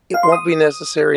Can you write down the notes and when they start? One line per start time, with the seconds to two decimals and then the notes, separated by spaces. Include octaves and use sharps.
0.14 F5
0.23 C6
0.32 D#6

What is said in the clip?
it won't be necessary